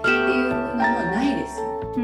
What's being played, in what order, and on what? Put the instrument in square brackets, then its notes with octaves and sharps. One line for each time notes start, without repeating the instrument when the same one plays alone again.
[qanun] A3 B3 G4 [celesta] F6 E7
[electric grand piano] G5 A#5 A6